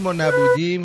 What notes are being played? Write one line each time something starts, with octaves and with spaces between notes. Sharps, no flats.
B4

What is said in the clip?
ما نبودیم